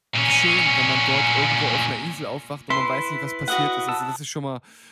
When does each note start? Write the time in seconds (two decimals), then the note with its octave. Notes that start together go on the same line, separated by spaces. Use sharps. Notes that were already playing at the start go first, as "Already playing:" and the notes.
0.16 A#2 C#4
2.70 E4 B4 E5 C6
3.48 F#4 D#5 F#5
3.89 A5 E6